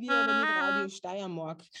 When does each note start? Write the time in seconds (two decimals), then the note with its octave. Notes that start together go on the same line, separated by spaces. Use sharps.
0.09 C#4
0.27 C#4
0.43 D#4
0.61 C#4